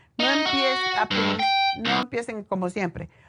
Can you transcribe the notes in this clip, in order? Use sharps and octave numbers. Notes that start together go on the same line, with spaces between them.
D#4
F#4
G2
G5
C2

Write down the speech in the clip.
No, empiecen, a no empiecen como siempre.